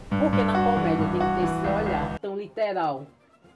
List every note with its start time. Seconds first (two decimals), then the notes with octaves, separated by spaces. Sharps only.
0.11 G2
0.33 G2
0.55 F#4
0.77 E3
0.99 G2
1.20 F#4
1.43 E3
1.64 C#2
1.86 C#2